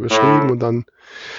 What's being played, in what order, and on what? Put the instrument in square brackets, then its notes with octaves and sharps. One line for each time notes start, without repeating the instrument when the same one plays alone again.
[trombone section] A2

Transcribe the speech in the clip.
geschrieben und dann